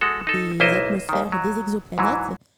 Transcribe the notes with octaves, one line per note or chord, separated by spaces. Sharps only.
G#3 F#4 A4
D#4 A4
B1 A#3 E4 C5 D#5
D#2 D#3
F#3
G#2 E3 F#3